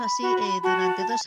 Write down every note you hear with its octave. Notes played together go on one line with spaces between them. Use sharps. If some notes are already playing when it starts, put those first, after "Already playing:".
Already playing: B5
F#4
F#4 A5